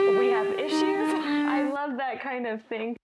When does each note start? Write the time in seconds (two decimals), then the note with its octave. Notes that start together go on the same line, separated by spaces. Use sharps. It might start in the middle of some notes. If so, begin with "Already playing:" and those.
Already playing: G4
0.70 D#4
0.98 D#4
1.27 D4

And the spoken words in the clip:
We have issues. I love that kind of thing.